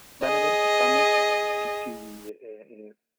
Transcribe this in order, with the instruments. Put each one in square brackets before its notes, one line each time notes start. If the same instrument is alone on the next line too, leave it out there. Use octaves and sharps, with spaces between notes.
[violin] G#4 D#5